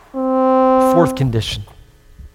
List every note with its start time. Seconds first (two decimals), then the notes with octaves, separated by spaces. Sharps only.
0.16 C4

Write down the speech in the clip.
Fourth condition